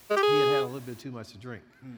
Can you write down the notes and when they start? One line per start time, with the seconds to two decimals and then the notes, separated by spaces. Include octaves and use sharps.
0.10 G#3
0.17 G4
0.23 G#4